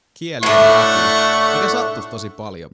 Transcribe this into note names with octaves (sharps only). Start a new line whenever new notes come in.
A2 A3 D4 F#5 C#6